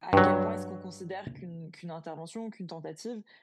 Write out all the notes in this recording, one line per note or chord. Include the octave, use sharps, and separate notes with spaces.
G2 F#3